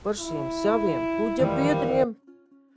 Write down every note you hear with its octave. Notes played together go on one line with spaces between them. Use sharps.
E4
F2 D#3 E3 G3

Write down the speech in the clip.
par šiem saviem kuģa biedriem,